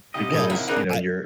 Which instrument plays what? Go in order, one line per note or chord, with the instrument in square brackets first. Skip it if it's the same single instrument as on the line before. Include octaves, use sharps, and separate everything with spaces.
[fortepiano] C2 D#4 G4 [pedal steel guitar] D#5
[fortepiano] A2 G#3 D#4
[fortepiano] C2 A#4 [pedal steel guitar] F3 E4 F#5 [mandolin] F5
[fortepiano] C#3 C4 [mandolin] D4 D#4 A#4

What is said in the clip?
because well, you know you're.